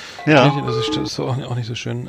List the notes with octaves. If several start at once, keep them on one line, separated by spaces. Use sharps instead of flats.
F5
G#5
C6
A4
D#4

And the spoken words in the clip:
Ja. Strähnchen, das ist, das ist auch, auch nicht so schön.